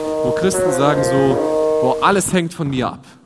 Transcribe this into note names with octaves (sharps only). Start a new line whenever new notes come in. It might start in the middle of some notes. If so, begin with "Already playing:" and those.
Already playing: D#3
F#3
F3
D#3
F3
C#3
D#3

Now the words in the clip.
wo Christen sagen so, boah, alles hängt von mir ab.